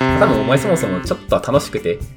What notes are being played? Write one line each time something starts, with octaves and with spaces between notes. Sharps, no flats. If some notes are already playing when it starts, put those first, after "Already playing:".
C3